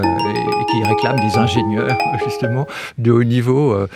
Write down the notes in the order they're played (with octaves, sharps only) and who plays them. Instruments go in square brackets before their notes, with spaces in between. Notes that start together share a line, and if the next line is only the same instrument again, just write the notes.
[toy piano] E4 [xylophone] G#5
[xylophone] A#5
[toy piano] G#4
[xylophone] G#5
[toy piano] G#4
[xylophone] G#5
[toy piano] E4 [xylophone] A#5
[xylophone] G#5
[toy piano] G#4
[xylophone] A#5
[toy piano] C#5
[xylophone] G#5
[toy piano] G#4 [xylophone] G5
[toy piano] E4
G#4
[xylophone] G5
[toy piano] F5 [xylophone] G#5
[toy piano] G#4
C#5